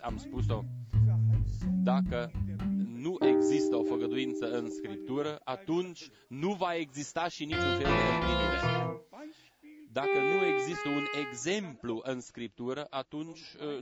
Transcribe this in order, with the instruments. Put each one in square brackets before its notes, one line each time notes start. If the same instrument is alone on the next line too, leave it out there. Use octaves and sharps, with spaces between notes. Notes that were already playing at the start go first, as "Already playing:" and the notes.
[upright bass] C#4
G#1
B2
A2
G1
F#3
E3
G2
G3
[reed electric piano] D#4 G4
[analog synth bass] F#2 [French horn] F3 [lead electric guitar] F4
[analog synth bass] G1 [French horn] A2 [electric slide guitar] E3 F3 [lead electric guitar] A3 D4
[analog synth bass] C2 [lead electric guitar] F4 [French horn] C5
[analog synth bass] B2 [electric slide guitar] E3 [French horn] A#4
[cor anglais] G4
G#4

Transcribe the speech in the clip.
am spus-o, Verheißung dacă in der Bibel nu există o făgăduință în Scriptură, atunci nu va exista și niciun fel de Wenn împlinire. es kein Beispiel Dacă in der nu Bibel există un exemplu în Scriptură, atunci uh,